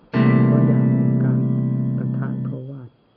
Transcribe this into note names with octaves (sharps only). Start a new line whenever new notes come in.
C3 E3 G3 A3 A#3